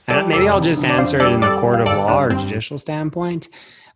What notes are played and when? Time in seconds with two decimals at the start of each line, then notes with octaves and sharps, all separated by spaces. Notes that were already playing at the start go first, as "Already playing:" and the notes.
0.10 G3 A4 D5
0.32 F1 A4 D5
0.55 F2
0.77 D3
0.90 D5
0.98 F2 C5 F5
1.20 G3 A4 D5
1.42 G3 A4 D5
1.64 G3
1.74 F5
1.86 G1 A4 D5
2.08 G2 D4
2.30 G2 C4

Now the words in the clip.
And maybe I'll just answer it in the court of law or judicial standpoint.